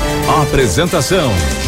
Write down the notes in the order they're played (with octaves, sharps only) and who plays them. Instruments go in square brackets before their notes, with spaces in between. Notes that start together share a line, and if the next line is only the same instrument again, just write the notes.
[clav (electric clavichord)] D3 D4